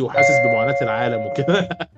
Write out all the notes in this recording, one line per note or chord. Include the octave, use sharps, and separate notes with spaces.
C#5 F5 C7